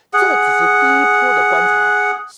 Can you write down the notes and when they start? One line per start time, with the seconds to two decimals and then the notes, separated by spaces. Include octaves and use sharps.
0.13 G#4 F#5